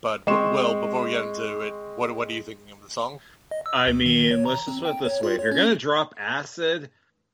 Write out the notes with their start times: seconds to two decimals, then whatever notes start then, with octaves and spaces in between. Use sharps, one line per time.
0.27 G#3 C4 C6 C#6 E7
3.51 D#5
3.66 E6
3.87 D2
4.06 D#3
4.31 C#5
4.45 A#5
4.68 C4
4.85 G5
5.05 C#5
5.23 F4
5.39 C#5
5.52 C#4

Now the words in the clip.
But w- Will, before we get into it, what what are you thinking of the song? I mean, let's just put it this way: if you're gonna drop acid,